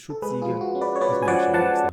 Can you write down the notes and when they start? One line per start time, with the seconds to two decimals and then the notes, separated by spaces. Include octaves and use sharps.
0.10 A4
0.22 G#3 G#4 B4
0.41 F4 G#4
0.49 F3
0.61 F#4
0.75 C#4
0.81 B4 D5
0.96 C#5
1.01 C#4 B4 D5
1.22 G#5
1.28 F3 D5 F#5
1.54 F3 F#5 A5